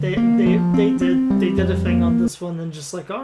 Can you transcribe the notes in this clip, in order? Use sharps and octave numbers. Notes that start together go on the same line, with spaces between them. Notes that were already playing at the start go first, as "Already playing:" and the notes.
Already playing: D3
A#3
F3
C4
C4
G3
F2
A#3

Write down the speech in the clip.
They, they, they did, they did a thing on this one, and just like, all